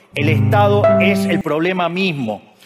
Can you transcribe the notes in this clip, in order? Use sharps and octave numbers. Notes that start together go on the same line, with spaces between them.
G#2 C3
G3 E5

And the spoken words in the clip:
El Estado es el problema mismo.